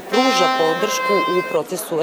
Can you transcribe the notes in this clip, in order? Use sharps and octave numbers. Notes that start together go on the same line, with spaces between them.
C4
C5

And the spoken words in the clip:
pruža podršku u procesu